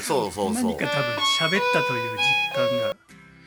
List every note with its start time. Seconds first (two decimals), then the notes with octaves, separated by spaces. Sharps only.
0.84 D4
1.20 C#6
1.59 B4
2.18 G#5
2.54 C#5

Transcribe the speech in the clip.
そうそうそう何か。多分喋ったという実感が